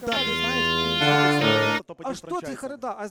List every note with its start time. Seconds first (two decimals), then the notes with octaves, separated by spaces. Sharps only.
0.13 E2 F4
1.01 D3 F5 F#5 A5
1.42 A2 D4 D#4 A#4